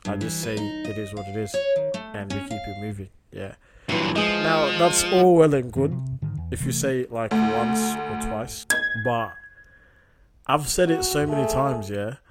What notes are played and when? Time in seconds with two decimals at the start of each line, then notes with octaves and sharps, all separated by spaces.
0.05 G2
0.21 E3
0.43 B4
0.57 D#4
0.84 D#5
1.17 F5
1.54 C#5
1.76 D#3
1.94 A3
2.30 C#4
2.50 F5
3.89 G2 A#2 E3 F#3
4.16 F3 G#3 G#4
5.76 G2 D#3 C4 C#4
5.92 C3
6.22 G#2 D3 D#3
6.37 E2
6.60 C3 E3 A3
7.31 D2
8.70 G#6
10.87 F#4
11.28 A3 G#4